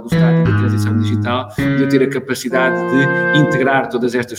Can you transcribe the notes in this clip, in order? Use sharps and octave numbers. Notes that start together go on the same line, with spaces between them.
E3
G#2
C#3
F3 A#3 C5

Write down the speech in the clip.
do Estado e da transição digital, de eu ter a capacidade de integrar todas estas